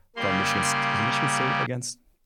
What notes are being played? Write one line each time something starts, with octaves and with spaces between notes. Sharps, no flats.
C#3 G3 A#3 C6
C6